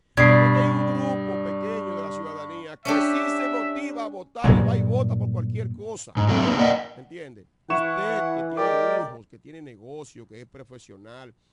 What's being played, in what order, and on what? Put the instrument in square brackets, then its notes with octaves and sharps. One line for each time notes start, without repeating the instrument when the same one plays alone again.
[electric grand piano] G2 D#6 [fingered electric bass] B2 [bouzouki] G3 [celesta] G#6 C7
[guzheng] C#4 D4 G4 [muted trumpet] E5
[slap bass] G2 A#2 F#3 G#3
[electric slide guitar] G#2
F#3 A3 C4
A#3 D#4 B4
D5 D#5 F#5
[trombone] E3 [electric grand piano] E4 C#6 E7 [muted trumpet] F#5
[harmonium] G#3 A#4 D5 [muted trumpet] G4 [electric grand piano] D6